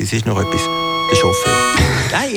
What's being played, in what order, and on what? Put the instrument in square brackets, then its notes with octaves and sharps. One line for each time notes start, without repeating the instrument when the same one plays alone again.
[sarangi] E3 [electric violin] C#6
[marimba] B4
[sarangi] B3 [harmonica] F#4 D#5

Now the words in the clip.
ist nur etwas, der Chauffeur. Nein,